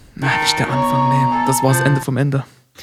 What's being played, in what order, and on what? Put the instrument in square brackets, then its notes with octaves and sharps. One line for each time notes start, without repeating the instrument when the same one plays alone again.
[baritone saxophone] D#3 [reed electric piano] D#4 [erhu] A5
[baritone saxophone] B2 [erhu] C#5 [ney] A#5
[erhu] A4 [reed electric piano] G#5
[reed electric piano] C3 [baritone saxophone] F3 [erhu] A5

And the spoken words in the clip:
Nein, nicht der Anfang, nee. Das war das Ende vom Ende.